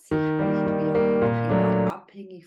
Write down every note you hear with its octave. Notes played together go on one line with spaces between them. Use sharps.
D#3
G3 A#3
D#3
G3 A#3
A#2
F#3 A3 D4